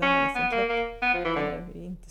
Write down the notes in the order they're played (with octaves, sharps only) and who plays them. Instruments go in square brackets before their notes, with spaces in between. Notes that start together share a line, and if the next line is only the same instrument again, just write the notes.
[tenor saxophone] C#4
B3
A#3
A#3
B3
F3
E3
D3